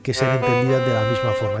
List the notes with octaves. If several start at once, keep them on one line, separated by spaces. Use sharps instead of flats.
C3
B3
C4